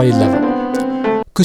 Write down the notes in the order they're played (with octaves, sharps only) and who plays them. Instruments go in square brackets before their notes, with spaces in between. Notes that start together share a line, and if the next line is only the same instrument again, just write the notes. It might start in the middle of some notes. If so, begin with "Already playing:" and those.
Already playing: [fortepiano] D4
[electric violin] C4 [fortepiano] F4
[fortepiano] E4
D4
[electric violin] B3 [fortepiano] C4
[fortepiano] B3 [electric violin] C4
[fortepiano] A3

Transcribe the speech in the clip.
aller de l'avant. Que